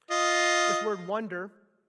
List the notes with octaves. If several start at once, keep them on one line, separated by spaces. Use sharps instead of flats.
F4 D#5